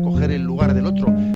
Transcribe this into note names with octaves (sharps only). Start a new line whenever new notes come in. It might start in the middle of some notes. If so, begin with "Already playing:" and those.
Already playing: F3
E2 C3
F2 C3 G3
G2 G#3